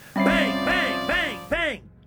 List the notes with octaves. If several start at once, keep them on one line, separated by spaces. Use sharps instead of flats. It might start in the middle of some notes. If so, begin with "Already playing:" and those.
F3 G3 C4 C#4 D5 E5 B5 C7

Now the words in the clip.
Bang, bang, bang, bang!